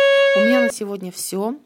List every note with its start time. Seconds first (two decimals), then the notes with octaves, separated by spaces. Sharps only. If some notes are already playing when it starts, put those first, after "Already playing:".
Already playing: C#5